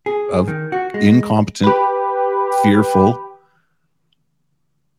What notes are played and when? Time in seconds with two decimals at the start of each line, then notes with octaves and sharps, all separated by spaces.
0.06 G#4
0.48 D#3
0.72 F#4
0.94 G#3
1.64 G4 B4